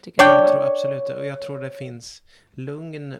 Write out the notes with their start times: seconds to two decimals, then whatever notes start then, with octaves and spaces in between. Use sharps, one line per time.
0.19 D4 C#5 D5 G5